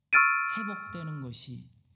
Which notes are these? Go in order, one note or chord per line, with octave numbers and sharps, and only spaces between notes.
C#6 E6 F6 A6 D7 D#7